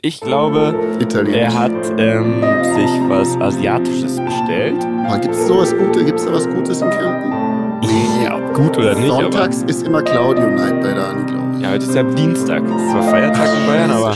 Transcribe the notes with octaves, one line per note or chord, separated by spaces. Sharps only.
A2 A4
F3 A4
A4
A2 A#4
F3
A2
F3
D5
A2 C5
F3 D5
C3 D5
D#5
F3
F5
A#5
C3 A5
F3 A#5
C3
F3
C3
F3
G5
A#2 A5
F3
A#2 G5
G5
F3 F5
A#2 A4
A#4
A4
F3
G4
A#2 A4
F3 A4
C5
C3 A#4
D#3
G3 D#5
C3 G5
A2 A5
G3
A2 A5
A5
G3 A5
D5
C3 C5
A#4
D#3
A4
G3 A4
C3
A#2
F3
A#2 C5
D#5
F3 D5
C3 D#5
D#3
G3
C3
C3
G3
C3 C5
G3
A2
F3
A#5
A5
A2 G5
F5
D#5
F3
F5
F5
A2 D#5
F3 C5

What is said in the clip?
Ich glaube, Italienisch. er hat ähm, sich was Asiatisches bestellt. Boah, gibt's sowas Gutes? Gibt's da was Gutes in Kempten? Nee, ja, ob gut oder nicht. Sonntags ist immer Claudio Night bei Dani, glaube ich. Ja, heute ist ja Dienstag. Ist zwar Feiertag Ach, in Bayern, Scheiße, aber.